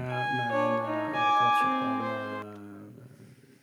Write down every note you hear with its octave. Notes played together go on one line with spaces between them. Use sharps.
G#5
D4 C#5
D#4
G#5 D6
C4
C5